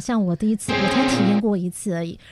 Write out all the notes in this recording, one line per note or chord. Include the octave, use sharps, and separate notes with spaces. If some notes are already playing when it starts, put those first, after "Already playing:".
C4 C#4 G#4
A#2